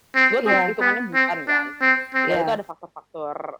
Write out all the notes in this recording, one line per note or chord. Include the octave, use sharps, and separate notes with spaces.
C4
C4
B3
C4
D4
C4
C4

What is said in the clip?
Gue tuh Iya. hitungannya bulan kan. Ya Iya. itu ada faktor-faktor